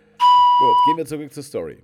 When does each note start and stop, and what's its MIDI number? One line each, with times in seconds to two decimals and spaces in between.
0.21 0.91 83